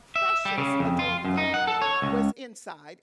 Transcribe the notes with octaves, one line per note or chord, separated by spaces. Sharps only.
E5
G3
C#3
F2
F4
F#2
D#4
F#5
A4
C#5
C#2